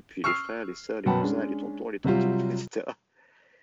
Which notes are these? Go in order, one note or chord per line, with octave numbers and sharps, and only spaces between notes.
C#6 E6 F6 C7
F#2 B2 F#5 G5 A5 B5
G#3 C#4 D4
C3 F#3 G3 F4